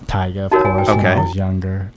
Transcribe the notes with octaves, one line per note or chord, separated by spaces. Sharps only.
D#4 F#4 A#4 C#5 A5
G#5
G5
G#5
E4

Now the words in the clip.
Tyga, of course, okay. when I Okay. was younger.